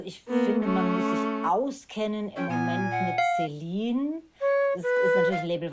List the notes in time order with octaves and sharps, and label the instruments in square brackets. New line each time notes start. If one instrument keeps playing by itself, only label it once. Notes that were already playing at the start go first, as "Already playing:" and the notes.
[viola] A#3 B3
A3 C#4
[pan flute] C#4 [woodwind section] A4 C#5 G5
[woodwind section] A#2 G#5 [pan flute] B3
[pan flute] F#5
[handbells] F5
[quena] C#5
B4
F5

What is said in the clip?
ich finde, man muss sich auskennen im Moment mit Celine. Das ist natürlich ein Label,